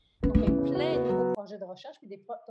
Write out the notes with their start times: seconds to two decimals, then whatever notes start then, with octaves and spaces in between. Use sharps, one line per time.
0.23 B3 C#4
0.35 D4
0.40 E3
0.47 C#4
0.59 C#3
0.75 F#4
0.93 B3
1.09 F#3